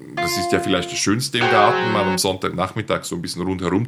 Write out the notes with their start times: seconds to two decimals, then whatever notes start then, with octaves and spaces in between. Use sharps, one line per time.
0.17 F4
1.42 F#3 G#4 C5 G5